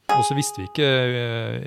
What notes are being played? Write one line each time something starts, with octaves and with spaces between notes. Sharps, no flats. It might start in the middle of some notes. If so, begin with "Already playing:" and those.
G#4